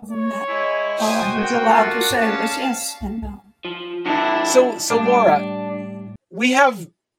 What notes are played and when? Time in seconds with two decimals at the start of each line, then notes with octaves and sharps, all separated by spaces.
0.11 C#5
0.48 G#3 E4 G#5
0.99 F#4 C5 G5 G#5 D#6
1.35 A#4 G5
1.68 D4 F4
2.19 C#4 F5 A5
3.65 F3
4.06 D3 F3 D4 E4
4.90 A2 G3 D4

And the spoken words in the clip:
them that. All I was allowed to say was yes and no. So, so Laura, we have